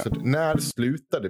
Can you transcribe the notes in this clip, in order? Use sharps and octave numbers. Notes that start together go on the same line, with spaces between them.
C#3 E3 A3 C#4
C#3 E3 A#3 D4